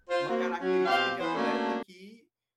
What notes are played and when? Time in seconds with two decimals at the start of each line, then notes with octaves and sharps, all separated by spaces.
0.09 F4 C5
0.27 A#3 C4 F#4
0.61 F#3 C#4 F#4
0.85 B2 C4 F4 G4 F5
1.20 E3 B3 C5
1.35 A3 A#3 C#4 D4 F#4 A4